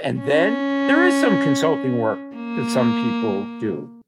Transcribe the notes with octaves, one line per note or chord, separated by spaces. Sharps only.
C#4
A#3